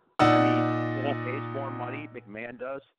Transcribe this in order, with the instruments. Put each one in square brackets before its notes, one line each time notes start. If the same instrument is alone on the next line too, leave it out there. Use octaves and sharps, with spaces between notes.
[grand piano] A#2 D#4 D5 F#5 E6